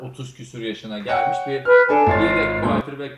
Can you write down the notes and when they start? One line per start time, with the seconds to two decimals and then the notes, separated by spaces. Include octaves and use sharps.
1.08 C#5 F#5 G5
1.65 B4 F6
1.89 D4 A4 G#5
2.07 G#1 F4 C#5 A6
2.63 D2 G2 A#2